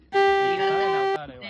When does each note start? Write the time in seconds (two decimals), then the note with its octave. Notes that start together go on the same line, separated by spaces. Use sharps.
0.13 G4
0.59 G4